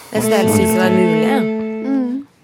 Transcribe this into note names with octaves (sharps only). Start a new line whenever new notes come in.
A3 A4